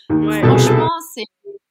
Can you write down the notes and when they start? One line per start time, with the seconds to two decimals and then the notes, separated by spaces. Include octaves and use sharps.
0.09 D#2 D#3
0.43 C2 B2 A4
0.54 G#4
0.66 A4